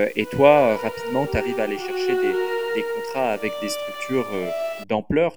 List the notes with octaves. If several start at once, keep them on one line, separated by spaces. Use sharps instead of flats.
B4
A#4
G4
F#4
A#4
D5
D5
E5